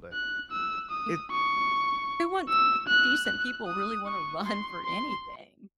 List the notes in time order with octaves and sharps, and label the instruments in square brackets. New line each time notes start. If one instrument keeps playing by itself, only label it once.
[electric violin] F#6
E6
D#6
C#6
E6
F#6
F#6
D#6
C#6
C6
C6